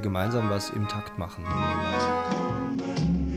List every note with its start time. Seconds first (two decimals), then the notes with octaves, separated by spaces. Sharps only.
0.20 G#4 F#5
0.37 D#4 D#6
0.42 C#6
0.52 G#4
0.62 D#6
0.68 G#4
0.83 G#3 D#6
0.98 G#3
1.14 G#3
1.29 G#3
1.45 G#4 C#6
1.57 D#4 D#6
1.69 C#6
1.76 D#4 D#6
1.91 B3 C#6
2.07 G#4 F#5
2.23 B3
2.37 G#4
2.54 B3